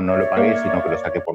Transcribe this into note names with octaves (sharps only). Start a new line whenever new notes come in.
C#5 D5 E5
A#3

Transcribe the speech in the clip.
no lo pagué, sino que lo saqué por